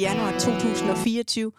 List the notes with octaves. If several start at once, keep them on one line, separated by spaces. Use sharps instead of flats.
E3 B3
F#3
F#3
A3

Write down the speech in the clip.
januar 2024?